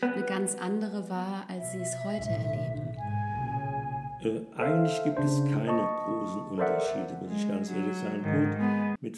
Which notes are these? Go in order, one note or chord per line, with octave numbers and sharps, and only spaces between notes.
B3
B2 E5
B1 A2
G#2 G#5
B1 A#2 C#3
A4 C5 E5 F5
C#3 D4 C5
D#5 A5 C#6
A4 A#4 C5 D5 E5 F#5
G#3
F#3
G#2 D#3
G#3 B3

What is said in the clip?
eine ganz andere war, als Sie es heute erleben. Äh, eigentlich gibt es keine großen Unterschiede, muss ich ganz ehrlich sagen. Gut, mit